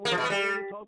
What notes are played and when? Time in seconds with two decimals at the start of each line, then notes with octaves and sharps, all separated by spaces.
0.05 A#3
0.11 F3
0.18 B2
0.24 B3
0.30 G3